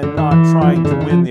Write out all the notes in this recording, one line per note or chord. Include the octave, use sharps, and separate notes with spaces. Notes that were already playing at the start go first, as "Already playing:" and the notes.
D3
D#3
E3
F3
E3
D3
C#3
D#3
F3